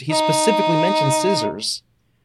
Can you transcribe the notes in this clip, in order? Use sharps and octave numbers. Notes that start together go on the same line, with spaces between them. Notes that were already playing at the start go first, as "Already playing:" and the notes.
D#4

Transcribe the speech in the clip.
He specifically mentioned scissors,